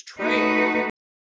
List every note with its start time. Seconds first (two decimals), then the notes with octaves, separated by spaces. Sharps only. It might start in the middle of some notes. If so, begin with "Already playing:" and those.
0.20 A3 D#4 F#4 B4